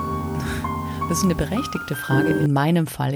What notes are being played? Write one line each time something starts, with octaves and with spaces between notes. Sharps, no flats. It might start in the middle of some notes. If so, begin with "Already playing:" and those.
Already playing: F1 D#2 C#6
C6
C#6
D#6
F6
G6
G1 G2 D#3 G3 G6